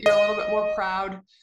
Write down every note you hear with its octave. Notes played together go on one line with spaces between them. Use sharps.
D#5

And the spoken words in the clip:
You're a little bit more proud.